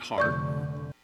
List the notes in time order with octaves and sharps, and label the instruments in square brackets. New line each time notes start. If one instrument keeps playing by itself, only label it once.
[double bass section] F1 D3 [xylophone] D5 C#6 G6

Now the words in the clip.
heart,